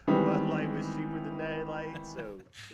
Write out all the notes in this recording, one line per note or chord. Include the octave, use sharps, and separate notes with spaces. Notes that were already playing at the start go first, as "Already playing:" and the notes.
D#3 E3 G3 G#3 B3 C4